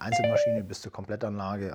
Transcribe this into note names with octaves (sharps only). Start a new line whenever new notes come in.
F5
D5
D5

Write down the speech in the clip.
Einzelmaschine bis zur Komplettanlage.